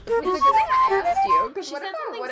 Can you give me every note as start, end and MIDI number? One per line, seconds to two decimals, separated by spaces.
0.09 0.19 70
0.24 0.35 66
0.41 0.50 85
0.53 0.67 81
0.68 0.89 84
0.89 1.00 67
1.04 1.12 77
1.15 1.25 79
1.29 1.40 84